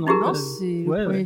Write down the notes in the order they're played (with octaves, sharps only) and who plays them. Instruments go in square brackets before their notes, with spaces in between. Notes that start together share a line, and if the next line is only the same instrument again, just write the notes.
[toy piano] D#4 E4 G4 G#4 A#4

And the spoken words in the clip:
Non, t'as- c'est Ouais, le premier ouais.